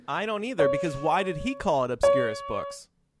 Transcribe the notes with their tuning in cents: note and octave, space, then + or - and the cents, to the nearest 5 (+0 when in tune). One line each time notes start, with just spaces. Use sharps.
C#5 +15
C#5 +20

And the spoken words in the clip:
I don't either. Because why did he call it Obscurus Books?